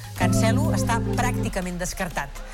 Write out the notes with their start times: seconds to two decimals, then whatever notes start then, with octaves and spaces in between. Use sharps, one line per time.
0.21 A2 G3 C4 E5
0.69 C5
0.88 C5
0.92 A4
1.06 G4
1.18 A4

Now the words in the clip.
Cancelo està pràcticament descartat.